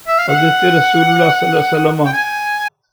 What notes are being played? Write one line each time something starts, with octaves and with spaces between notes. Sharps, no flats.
E5
F5
F#5
G5
G#5